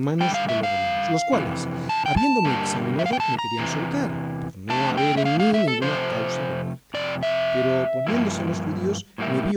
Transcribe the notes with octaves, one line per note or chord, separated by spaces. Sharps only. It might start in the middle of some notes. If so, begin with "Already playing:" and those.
G2 D3 G3 D4 G5
F5
E5
F5
F2 C3 E3
A5
G5
A5
G2 D3 G3 A#3
E5
F5
G5
A5
A#5
E2 C3 E3
F2 C3 F3 A3 D4 A5
G5
E5
F5
F5
E5
A4
C3 F3 A3 C5
F2 C3 D5
E5
G2 F3 A#3 E4
A2 G3 A#3 E4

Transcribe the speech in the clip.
manos de los romanos, los cuales, habiéndome examinado, me querían soltar, por no haber en mí ninguna causa de muerte. Pero oponiéndose los judíos, me vi